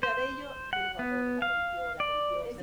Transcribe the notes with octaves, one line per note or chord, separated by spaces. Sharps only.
C5
F#5
B3
F5
D5